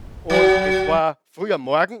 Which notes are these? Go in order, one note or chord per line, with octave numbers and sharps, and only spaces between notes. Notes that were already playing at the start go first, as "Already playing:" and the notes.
F#3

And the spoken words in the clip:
und es war früh am Morgen.